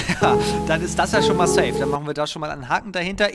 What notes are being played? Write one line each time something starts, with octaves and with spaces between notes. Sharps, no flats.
C#2 C#3 E3 G#4
C#2 C#3 E3 A4
F#4
G#4
A4